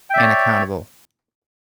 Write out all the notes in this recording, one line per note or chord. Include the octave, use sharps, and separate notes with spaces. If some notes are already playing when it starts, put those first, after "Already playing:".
C#5 D5 E5 G5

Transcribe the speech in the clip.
and accountable.